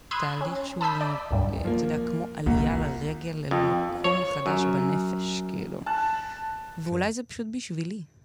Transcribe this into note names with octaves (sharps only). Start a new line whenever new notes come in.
B5 C6 D#6 E6 F#6 G#6
C#4
A5 B5 D#6 E6 G6 B6
D5
C#2 G2 G3
F3 A#3
C2 A#3 F4
F2
C#5
F#2
A5 F#6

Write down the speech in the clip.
תהליך שהוא, אה, אתה יודע, כמו עלייה לרגל אל מקום חדש בנפש, כאילו. ואולי זה פשוט בשבילי.